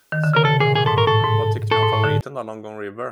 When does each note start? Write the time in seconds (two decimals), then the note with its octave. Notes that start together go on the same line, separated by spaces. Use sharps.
0.12 D#3
0.24 D3
0.34 C#3 A#4
0.44 C3 A4
0.60 A#2 G#4
0.75 A#2 G#4
0.86 G#2 A4
0.97 A2 A#4
1.07 A2 A4
1.24 G#2
1.71 A2 A4
1.83 G#2
1.93 A2
2.04 D3